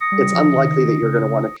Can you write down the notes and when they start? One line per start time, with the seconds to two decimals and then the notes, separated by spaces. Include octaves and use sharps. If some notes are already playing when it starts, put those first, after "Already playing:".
Already playing: D#6 A#6 C#7
0.12 G3
0.34 F3
0.56 D#3
1.02 C#3